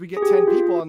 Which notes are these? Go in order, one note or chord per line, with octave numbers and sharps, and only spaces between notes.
G#4
G4
F4